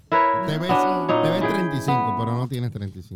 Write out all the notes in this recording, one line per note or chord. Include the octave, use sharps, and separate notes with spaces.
E4 A#4 B4 C#5
B3 C#4 D4 F#4
A#2 D#4 C#5
E3 G#4 G5
B3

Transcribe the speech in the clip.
Te, ves, eh. te ves 35, pero no tienes 35.